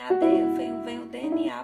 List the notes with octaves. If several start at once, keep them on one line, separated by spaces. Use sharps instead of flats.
F#4
E4
F#4
D#4
E4